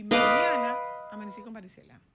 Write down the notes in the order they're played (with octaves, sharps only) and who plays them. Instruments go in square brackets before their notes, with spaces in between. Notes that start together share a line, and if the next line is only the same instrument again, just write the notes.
[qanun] B4 D#5 F5 D6